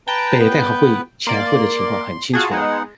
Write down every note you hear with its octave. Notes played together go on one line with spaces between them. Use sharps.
B4 G5 A5 A#5
B3 B4
A#3 D5 C6
F4 F#4 G#4 A5
G#3 B3 D#4 F#5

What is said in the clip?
北戴河会议前后的情况很清楚了。